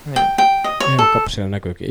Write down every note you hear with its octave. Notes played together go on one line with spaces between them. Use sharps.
G5
G5
D#5
C#5
A4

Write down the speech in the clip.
Niin. Joo, kappa siellä näkyykin.